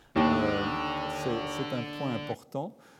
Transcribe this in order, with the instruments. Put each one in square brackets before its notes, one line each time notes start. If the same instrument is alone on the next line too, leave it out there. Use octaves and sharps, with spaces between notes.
[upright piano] D#2 [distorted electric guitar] D3